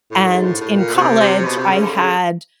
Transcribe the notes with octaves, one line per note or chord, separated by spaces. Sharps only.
A2
G#2
A2
A2
A#2
C3
C3
B2
C3
C#3
D3
C#3